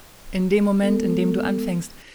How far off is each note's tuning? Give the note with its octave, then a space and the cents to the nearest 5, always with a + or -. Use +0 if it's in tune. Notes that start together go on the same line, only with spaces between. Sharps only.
G#3 +0 B3 +0 A4 +30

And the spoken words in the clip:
In dem Moment, in dem du anfängst,